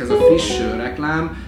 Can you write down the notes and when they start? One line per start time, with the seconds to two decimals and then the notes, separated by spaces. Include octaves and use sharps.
0.10 G#4
0.20 B4
0.30 C5
0.40 D#4
0.50 F#4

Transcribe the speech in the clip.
ez a friss reklám,